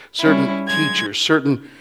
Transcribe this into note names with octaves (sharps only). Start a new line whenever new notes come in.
G3 C#4 E4
F#3 G#3 G#6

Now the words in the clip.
certain teachers, certain